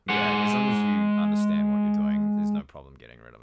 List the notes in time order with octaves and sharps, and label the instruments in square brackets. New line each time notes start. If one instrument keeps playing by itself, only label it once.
[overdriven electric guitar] G#3 F#5